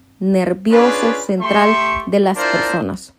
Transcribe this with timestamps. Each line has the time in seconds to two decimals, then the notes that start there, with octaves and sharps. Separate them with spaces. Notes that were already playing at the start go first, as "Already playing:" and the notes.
0.70 C#4 D4 F4 G#4 B4
1.40 A3 G4 E5 C6 C#6
2.36 D4 E4 F4 A#4 C5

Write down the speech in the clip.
nervioso central de las personas.